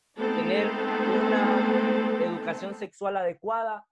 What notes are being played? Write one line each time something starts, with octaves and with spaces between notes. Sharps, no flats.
G#3 A3 B3 C4 D#4 A4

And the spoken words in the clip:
tener una educación sexual adecuada?